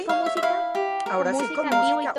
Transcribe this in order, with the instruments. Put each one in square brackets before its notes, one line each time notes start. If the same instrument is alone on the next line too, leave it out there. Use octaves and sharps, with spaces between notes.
[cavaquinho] C#5 F5
E5
E5
E4 F5
G4
A#4
A#4
A#4 F5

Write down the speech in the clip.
Sí con música. Ahora sí con música.